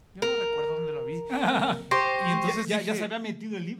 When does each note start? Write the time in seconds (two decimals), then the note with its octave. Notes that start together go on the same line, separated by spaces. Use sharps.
0.22 A#4
1.91 G4 C5 C#6 A#6 C7